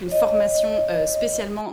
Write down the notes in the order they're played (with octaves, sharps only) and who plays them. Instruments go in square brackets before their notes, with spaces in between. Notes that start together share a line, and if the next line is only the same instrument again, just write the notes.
[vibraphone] C#5 D#5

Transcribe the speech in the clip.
une formation euh, spécialement